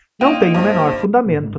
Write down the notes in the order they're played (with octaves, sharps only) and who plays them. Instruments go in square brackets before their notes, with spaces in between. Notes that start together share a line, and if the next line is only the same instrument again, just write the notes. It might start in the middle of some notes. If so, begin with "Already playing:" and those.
[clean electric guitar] A#3 D#4 [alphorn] F4 [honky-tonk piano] G5
[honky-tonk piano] G2 [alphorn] C5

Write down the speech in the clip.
não tem o menor fundamento.